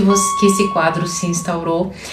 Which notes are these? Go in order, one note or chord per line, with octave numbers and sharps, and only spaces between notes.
C#6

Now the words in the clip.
você, que esse quadro se instaurou